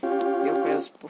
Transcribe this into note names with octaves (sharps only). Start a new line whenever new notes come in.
C#4 F4 G4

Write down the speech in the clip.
Eu peço, por